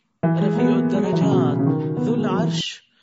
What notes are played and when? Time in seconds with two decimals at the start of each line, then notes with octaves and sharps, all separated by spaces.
0.23 E3
0.41 G#3
0.54 A#3
0.58 B3
0.94 G#3
1.04 F#3
1.12 E3
1.21 C#3
1.31 B2
1.50 B2
1.59 C#3
1.67 D#3
1.97 B3
2.07 A#3
2.18 G#3
2.29 F#3
2.39 E3